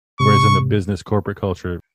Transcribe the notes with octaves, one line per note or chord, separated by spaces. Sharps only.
G#2 C3 G#3 C#6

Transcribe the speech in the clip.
Whereas in the business corporate culture,